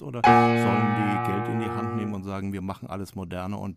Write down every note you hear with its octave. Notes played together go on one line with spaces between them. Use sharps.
A#2 F#5 G#5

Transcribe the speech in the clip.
Oder sollen die Geld in die Hand nehmen und sagen, wir machen alles moderner und